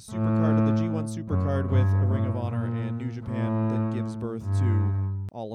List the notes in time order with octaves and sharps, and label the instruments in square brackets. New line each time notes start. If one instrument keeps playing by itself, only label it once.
[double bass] A2
F#2
G2
A2
A#2
A2
G2